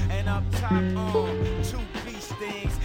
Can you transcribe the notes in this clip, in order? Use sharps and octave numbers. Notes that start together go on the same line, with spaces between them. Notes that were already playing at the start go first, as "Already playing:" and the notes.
Already playing: F#2
F#2
F#3
A4